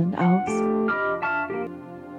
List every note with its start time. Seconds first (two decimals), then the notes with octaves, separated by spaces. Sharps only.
0.21 F#5
0.47 A3 G4 G5
0.88 G4 D#5 B5 D6 F6
1.22 E5 A5 C#6 F6
1.50 A#3 G4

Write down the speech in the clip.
und aus.